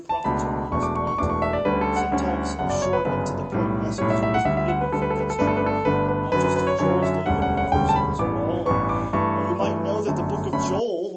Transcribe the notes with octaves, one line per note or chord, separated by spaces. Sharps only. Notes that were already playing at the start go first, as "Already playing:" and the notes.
A5
C#2 B2 A3 D4 B5
E1 E2 B2 A3 D4 C#6
D6
C#6
C#6
E1 E2 B2 A3 D4 D6
C#6
E5
D5
D2 D3 G3 C#4 B4
A4
F#5
D2 D3 G3 C#4
G1 F#2 C#3 F#5
D5
C#5
B4
G1 F#2 C#3 B4
B1 A2 G3
B1 A2 G3 C#5
E5
E5
F#5
D2 D3 G3 E5
E5
F#5
B4
D2 D3 G3 A4
B4
A4
B4
A4
G1 G2 D3 A3 D4 B4
A4
B4
A4
G1 G2 D3 A3 D4 B4
B4
F#2 D3 F#3 C#4 B4
B4
B4
C#5
F#2 D3 F#3 C#4 C#5
E5
E1 D2 D3 G3 C#4 F#5
F#5
F#5
E1 D2 D3 G3 C#4 G5
A5
B5
A1 G2 E3 B3 D6
A1 G2 E3 B3 C#6
D6
G2 E3 A3 C#6
G2 E3 A3
G1 F#2 D3 A3 C#4
G1 F#2 D3 A3 C#4 B5